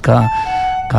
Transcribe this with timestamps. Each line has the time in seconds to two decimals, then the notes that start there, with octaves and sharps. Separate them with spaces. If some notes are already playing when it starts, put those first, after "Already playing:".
0.20 A5
0.45 F#5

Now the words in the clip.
que, que